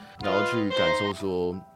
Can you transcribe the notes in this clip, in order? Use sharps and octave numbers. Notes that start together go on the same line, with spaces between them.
F4 B4 D#5 F5
D#4 C5 C6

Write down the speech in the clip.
然后去感受说。